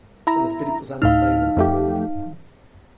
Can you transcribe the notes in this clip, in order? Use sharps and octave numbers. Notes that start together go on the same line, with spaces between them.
E4 A#5
D2 A2 D#4 F5 F6
F2 A3 G4